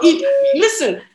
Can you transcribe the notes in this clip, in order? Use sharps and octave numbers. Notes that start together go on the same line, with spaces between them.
D#5
F#4
C#5